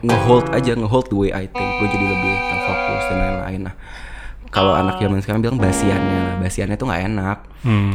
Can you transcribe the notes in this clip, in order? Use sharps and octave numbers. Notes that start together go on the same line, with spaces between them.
C#3 E3 G4 C5
B3 G5
C#5 F5
F#3
C#2 A#3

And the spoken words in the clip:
nge, hold aja nge-hold the way I think gue jadi lebih terfokus dan lain-lain nah kalau anak zaman sekarang bilang basiannya lah basiannya tuh nggak enak Hmm.